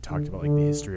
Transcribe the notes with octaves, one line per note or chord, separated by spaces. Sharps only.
D3
D3